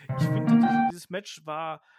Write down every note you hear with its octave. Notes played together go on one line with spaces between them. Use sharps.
C3
D#3
A#3
G5